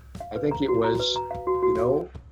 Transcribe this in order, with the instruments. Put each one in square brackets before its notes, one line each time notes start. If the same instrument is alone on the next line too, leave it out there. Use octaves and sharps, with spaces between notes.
[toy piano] F5
B4
A#5
F#4
A#5
B4
A#5
F5
F#4
F#4
F5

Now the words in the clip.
I think it was, you know,